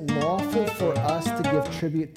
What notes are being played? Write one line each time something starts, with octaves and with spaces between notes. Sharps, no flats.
A#3
C#5
D4
G#3
A4
C#3
A#2
E4
A#3
C#4
E2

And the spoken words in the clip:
lawful for us to give tribute